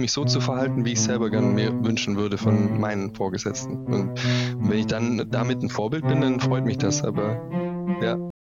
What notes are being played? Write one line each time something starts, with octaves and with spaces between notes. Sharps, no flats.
B2
C3
A2
B2
A2
C3
B2
B2
A2
B2
C3
C3
D3
E3
F3
F3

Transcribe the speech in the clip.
mich so zu verhalten, wie ich selber gerne mir wünschen würde von meinen Vorgesetzten. Und wenn ich dann damit ein Vorbild bin, dann freut mich das. Aber ja,